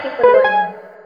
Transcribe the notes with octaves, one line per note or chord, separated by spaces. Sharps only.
B4
C5
G#5